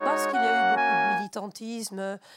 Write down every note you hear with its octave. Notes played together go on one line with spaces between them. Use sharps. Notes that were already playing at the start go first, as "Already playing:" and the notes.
Already playing: G#3 D#4 F#4 C#5
A#3 C#4 F#4 F#5
G#5